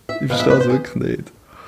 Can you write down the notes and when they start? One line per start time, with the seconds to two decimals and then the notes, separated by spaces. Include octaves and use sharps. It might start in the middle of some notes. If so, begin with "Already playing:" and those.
0.09 E5
0.30 A#2 F3 G#3 B3 F5
0.40 E5
0.50 B4
0.60 C5
0.70 G#4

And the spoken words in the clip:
Ich verstehe es wirklich nicht.